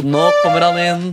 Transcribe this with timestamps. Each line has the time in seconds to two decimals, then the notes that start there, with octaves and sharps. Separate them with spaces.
0.15 D5
0.47 F5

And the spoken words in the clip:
Og nå kommer han inn.